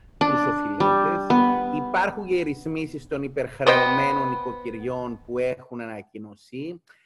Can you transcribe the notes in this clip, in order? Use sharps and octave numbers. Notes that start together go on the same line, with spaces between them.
D4
G3
B3
B3 C5 D#5 G5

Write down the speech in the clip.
τους οφειλέτες. Υπάρχουν και ρυθμίσεις των υπερχρεωμένων οικοκυριών που έχουν ανακοινωθεί.